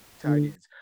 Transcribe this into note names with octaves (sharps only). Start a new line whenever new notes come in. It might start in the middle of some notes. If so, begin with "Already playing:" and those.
D3